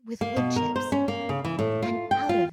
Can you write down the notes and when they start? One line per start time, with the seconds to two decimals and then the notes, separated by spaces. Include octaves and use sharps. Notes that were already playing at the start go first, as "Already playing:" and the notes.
0.21 A#3
0.36 B2
0.56 A#4
0.76 C5
0.92 C#4
1.08 A#3
1.29 C#3
1.45 E3
1.59 A2
1.82 F4
2.11 G5
2.29 F4